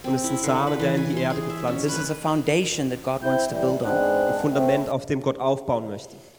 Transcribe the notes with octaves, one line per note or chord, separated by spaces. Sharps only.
C4
E4
D3
B4
E3
G#5
C6
G#4
E5
C#4
B4
C4 E4 G6
A2 C3 E3 G3
G#2 G#3 B3 C4 D4 F#6
A3 C4